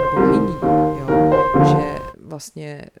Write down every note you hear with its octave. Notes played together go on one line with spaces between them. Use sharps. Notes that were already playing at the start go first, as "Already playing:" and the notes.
Already playing: C5
C2 C3 D#3
D#2 D#3
D#2 D#3 A#4
C5
D#2 D3 F3